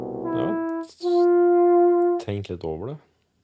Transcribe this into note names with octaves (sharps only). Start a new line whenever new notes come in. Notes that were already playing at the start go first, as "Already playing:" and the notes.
Already playing: C2 B2
E4
F4